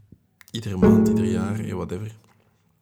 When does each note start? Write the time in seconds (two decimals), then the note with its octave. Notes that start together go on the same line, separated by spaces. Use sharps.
0.83 A2 F#3 G#3 A3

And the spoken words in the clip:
iedere maand, ieder jaar, whatever.